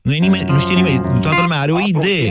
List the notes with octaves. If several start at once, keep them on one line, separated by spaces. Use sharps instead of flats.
F#2
F3
F#2
F#2
F4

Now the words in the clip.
Nu, e nimeni, nu știe nimeni. Toată lumea are o idee.